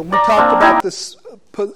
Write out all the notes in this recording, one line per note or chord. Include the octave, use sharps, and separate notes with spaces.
D5 A#5
A#3 C4 D4
D#4 E4 G5 G#5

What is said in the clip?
And we talked about this